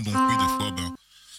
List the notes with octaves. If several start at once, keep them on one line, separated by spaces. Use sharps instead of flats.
C4